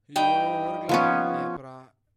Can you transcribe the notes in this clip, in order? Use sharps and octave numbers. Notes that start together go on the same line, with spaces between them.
G2 D#4 G5
F3 B3 C#4